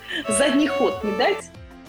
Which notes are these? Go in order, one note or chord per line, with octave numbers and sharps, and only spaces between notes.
C#5 E5
C#5 F#5
A4 D5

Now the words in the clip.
задний ход не дать,